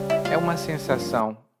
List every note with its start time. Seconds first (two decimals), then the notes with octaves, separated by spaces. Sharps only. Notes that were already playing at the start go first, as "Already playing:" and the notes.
Already playing: C#3 G3 C#4 G4 D5
0.10 E4
0.25 F4
0.87 G2 F3 A#3 C#4 F4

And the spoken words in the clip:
é uma sensação